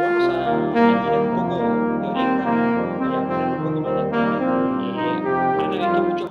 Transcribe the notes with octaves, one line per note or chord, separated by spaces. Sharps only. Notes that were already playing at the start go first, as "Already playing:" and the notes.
Already playing: F4
C2 C3 G3
D#2 D#3 G3 A#3
C2 A#2 G3 A#3
D#2 D#3 G3 A#3
F2 C3 F3
D#2 D#3 G3 A#3
F2 D#3 G3
D#2 D#3 G3 C4
F2 C3 D#3 A#3
F2 D#3 G3
D#2 D#3 G3 C4
F2 C3 D#3 C4
F2 C3 D#3
D#2 D#3 G3 C4
F2 D#3 G3 A#3
C2 A#2 F3 C4
G2 G3
G2 F3 D#4
F2 C3 F3 G4
D#2 D#3 G3
F2 D#3 G3 F4